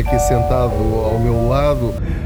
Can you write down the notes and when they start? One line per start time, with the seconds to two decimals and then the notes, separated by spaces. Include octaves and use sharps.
0.05 D5 F#5 A5 D7
0.69 G#4 B4 C#5 G5
1.06 F4 F5
1.32 D5